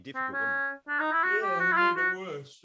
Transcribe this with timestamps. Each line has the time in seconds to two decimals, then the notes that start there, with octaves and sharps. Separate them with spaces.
0.15 C4
0.33 C#4
0.88 D4
1.00 D#4
1.12 E4
1.24 F#4
1.42 G4
1.60 F#4
1.72 E4
1.77 F4
1.96 F#4